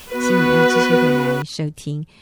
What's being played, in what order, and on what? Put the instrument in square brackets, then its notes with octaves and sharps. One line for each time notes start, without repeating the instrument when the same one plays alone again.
[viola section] B3 F#4 B4